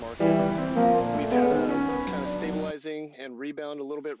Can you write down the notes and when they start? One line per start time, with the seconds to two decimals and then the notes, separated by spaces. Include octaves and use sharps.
0.20 E3 G3
0.39 E3
0.58 C4
0.76 F3 A#3
0.95 A#2
1.14 A3
1.32 G#3 B3
1.51 D#3
1.69 C#4
1.89 B3
2.07 F#3
2.25 D4
2.44 F#3